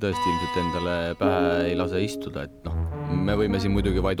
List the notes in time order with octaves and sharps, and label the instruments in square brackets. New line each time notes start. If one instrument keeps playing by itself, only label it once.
[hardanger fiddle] B3 B5
[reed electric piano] C#4 G#4 D#5
[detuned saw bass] E2
D3
C2
A#3
A#1